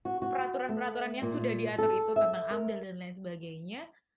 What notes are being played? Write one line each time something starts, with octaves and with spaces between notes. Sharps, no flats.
F#4
F#4
A3
A#2
A4
E5
A#4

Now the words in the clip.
peraturan-peraturan yang sudah diatur itu tentang AMDAL dan lain sebagainya